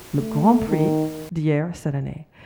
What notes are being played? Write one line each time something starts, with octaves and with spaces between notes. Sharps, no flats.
A3
D#3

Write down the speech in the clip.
Le Grand Prix d'hier cette année.